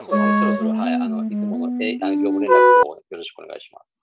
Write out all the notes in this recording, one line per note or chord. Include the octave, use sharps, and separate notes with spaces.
G#3 C#5
A3
B3
A3
G#3
B3
D4
F#4 B4